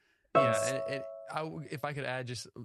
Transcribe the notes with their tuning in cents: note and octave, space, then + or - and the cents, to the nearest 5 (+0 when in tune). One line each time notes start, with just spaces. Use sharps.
C#5 +0 E5 +0